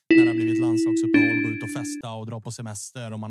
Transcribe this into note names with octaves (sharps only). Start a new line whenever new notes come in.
E4
D4